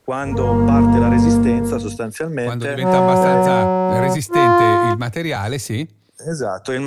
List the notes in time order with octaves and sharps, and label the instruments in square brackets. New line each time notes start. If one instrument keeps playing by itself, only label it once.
[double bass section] G1 A#3
[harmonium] F#3
F4